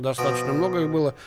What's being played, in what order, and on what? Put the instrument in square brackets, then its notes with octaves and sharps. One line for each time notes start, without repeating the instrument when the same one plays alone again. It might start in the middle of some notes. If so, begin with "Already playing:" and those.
[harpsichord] B2 F3 G5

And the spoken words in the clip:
достаточно много их было.